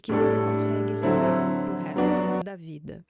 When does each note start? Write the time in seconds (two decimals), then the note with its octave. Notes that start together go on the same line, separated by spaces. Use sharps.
0.09 A2 G3 D4 A4
1.03 D3 F#3 C4 E4 A4
1.96 F#3 B3 D4 F#4